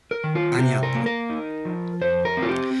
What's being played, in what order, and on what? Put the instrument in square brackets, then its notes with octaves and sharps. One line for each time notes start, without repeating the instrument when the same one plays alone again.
[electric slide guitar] A#4
D#3
F4
C3 G4
A#4
A#3
A#4
D#4
F3
F2 C5
A#4
C4
F4
G4